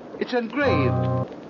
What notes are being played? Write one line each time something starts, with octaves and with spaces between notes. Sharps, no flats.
F#2 B2 C4 D#5 D6